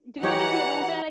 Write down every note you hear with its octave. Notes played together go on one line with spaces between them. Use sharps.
E3 D#4 F#4 G4 C#5 F#5 A#5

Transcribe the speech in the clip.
yo creo que si le preguntan a la